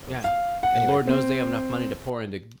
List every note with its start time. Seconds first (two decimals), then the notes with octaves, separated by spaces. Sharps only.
0.24 F5
0.63 F#5
1.07 C4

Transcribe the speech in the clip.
Of, Yeah. And Lord knows they have enough money to pour into